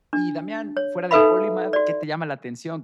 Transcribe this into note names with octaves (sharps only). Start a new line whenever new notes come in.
D4
C#5
D#4 A4 B4 E5 F5 B5
F#4 D5